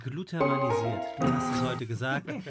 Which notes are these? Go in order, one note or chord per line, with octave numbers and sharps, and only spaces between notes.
C#4 G4 G#4 C6 C#7
A#4 G#5
E4 F5
E2 B2 C4 G4 D#6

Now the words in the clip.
Verglutamanisiert. Du hast es heute gesagt.